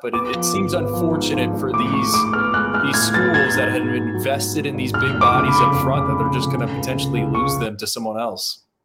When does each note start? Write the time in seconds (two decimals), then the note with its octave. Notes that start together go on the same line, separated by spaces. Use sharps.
0.13 B3 D6
0.33 F3
0.53 G#1
0.73 B3
0.94 F3
1.13 G#2
1.34 F3
1.53 G#1
1.74 A2 D6
1.93 G#3 C#6
2.14 A2 D6
2.33 B3 F6
2.54 G#3 F#6
2.73 G#3 F6
2.94 A2 G#6
3.14 B3 A6
3.34 F#3 G#6
3.54 G#2
3.74 G#2
3.94 F#3
4.14 F#3
4.34 G#2
4.55 G#2
4.74 G#1
4.94 F1 F6
5.14 F1
5.21 D6
5.34 C#3
5.48 B5
5.54 F2
5.75 F2
5.95 C#3
6.15 F2
6.35 F1
6.55 C#4
6.75 C#2
6.95 C#3
7.15 C#2
7.35 C#3 C#6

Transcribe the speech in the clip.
But it, it, seems unfortunate for these these schools that had been invested in these big bodies up front that they're just going to potentially lose them to someone else?